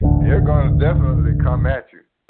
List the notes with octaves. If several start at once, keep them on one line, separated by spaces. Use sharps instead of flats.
D#1 A1 D2 D3